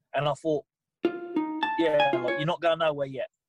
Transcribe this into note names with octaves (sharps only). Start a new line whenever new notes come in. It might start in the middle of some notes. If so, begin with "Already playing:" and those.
F4
D#4
A5
G#5
F4
C#5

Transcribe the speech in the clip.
And I thought, yeah, like you're not going nowhere yet.